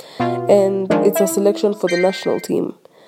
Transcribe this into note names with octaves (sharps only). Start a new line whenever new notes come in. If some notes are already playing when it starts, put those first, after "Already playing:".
B2 F4
D#3 F3 G#3 D4
E4
G6 A#6 C7 D7